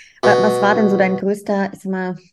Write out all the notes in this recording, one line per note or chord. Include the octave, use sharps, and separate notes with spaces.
B2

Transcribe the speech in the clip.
Was, war denn so dein größter, ich sag mal,